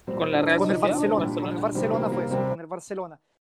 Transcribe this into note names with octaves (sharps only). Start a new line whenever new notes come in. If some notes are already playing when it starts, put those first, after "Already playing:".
A#2 G3 C4
D4
C3 F3 D#4
D4
C4
A#2 G3 D4
C3 D#3 G3 C4
A#3
A#3
C3 G3 C4